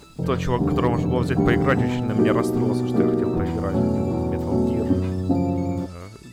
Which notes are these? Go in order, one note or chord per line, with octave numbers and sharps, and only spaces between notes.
F1
D#2 D3 G3
F1
D#2 D3 G3
B2
F#3 A#3 D#4 G4
B2
F#3 A#3 D#4 G4
E2
B2 F#3 A3 C#4
E2
B2 F#3 A3 C#4
F#2
C#3 F3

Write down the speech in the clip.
тот чувак, которого можно было взять поиграть, очень на меня расстроился, что я хотел поиграть в него в Metal Gear э,